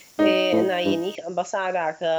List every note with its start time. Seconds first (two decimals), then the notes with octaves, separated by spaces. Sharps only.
0.19 G#2 D#4
0.52 A2
0.85 G2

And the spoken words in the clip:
i na jiných ambasádách.